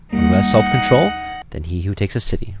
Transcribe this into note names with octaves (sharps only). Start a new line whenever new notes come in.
D#2 G3 A#3 D#4 F#5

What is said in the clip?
one who has self-control, than he who takes a city.